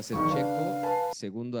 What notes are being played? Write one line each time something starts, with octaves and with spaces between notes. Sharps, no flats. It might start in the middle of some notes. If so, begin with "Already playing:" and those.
B1 E2 D#3 C#6
C#3 D4 B4 F5
B4 G#5 A5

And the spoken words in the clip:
a ser Checo, segundo